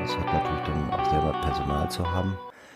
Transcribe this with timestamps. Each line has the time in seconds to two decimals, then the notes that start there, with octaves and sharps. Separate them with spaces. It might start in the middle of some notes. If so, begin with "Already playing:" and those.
Already playing: B1 B2 F#3 B3 D4
0.09 B4
0.27 G4
0.45 F#4
0.63 F#4
0.92 F#4
0.99 G4
1.34 F#4
1.51 G4
1.61 G4
1.70 F#4
2.05 B4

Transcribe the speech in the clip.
Das hat natürlich dann auch selber Personal zu haben